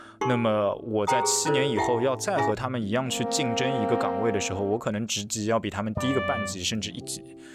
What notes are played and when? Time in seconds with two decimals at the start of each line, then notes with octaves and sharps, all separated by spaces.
0.21 D#4 G4 A#4 C6 C#6
1.07 G4 B4 C5 G5 A#5 D#6
1.23 G#4
1.45 C#4 E4 A4 A#4 C5 D5
1.77 E4 G4 E5 F#5 G5 A5
2.36 C#4 E4 G#4 E5 G#5
3.11 A#3 C4
5.96 F#2 G3 B3 D5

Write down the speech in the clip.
那么我在七年以后要再和他们一样去竞争一个岗位的时候，我可能职级要比他们低个半级甚至一级。